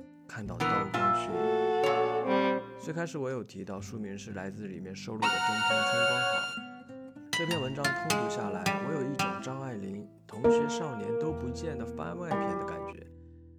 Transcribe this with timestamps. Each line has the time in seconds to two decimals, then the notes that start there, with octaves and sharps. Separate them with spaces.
0.60 E3 B3 A#4
0.94 A#2 F4 E5
1.31 F#4 A4
1.83 A#2 C#5
2.24 G3 C4
5.22 F#5 A#5 F6
5.70 C#5 F#5
7.33 B5
7.51 A#5
7.84 F4
8.10 G#3
8.66 G3
9.19 G3
10.44 A#3 A#4
12.31 G3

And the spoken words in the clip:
看到刀光血影。最开始我有提到，书名是来自里面收录的正篇《春光好》。这篇文章通读下来，我有一种张爱玲《同学少年都不见》的番外篇的感觉。